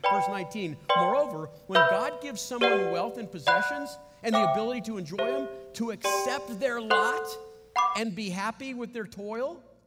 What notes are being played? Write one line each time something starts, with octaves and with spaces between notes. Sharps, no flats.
B4 D5 G5 B5
B4 D5 G5 C6
B4 E5 B5 E6 G6
G4 B4 D5 F#5
D5 F#5 B5 F#6
C5 E5 G5 D6
G4 C5 E5
G4 D5 G5 C6
A4 C5 F#5 C6 F#6
F#5 B5 D6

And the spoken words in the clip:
Verse 19, moreover, when God gives someone wealth and possessions, and the ability to enjoy them, to accept their lot and be happy with their toil,